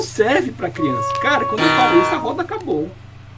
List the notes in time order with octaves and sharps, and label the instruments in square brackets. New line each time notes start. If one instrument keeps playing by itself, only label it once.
[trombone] C#5
[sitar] B2 D#3 [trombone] D#4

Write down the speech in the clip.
serve para criança. Cara, quando eu falei isso, a roda acabou.